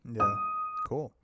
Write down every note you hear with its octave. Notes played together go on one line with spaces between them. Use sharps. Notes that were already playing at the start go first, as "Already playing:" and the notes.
D#6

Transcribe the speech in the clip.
Yeah. Cool.